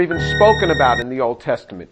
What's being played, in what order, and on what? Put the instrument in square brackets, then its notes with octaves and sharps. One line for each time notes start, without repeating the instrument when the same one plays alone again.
[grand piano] D1 F#6 [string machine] A#6